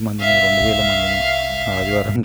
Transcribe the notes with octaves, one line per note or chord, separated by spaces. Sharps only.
E5 F5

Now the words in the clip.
మందిని రెండు వేల మందిని ఆదివారం